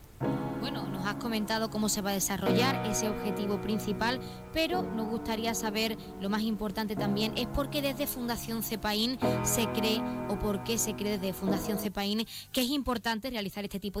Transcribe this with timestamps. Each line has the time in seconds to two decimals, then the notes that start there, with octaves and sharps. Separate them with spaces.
0.20 C#2 C3 E3 G#3 C#4
2.46 B2 F#3 A#3 D#4
4.71 G2 D3 F#3 A#3
6.97 C#2 C#3 E3 G#3
9.22 E2 B2 G#3 B3 D#4
11.47 G#2 D#3 G#3 B3 E4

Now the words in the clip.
Bueno, nos has comentado cómo se va a desarrollar ese objetivo principal, pero nos gustaría saber, lo más importante también, es por qué desde Fundación CEPAIN se cree o por qué se cree desde Fundación CEPAIN que es importante realizar este tipo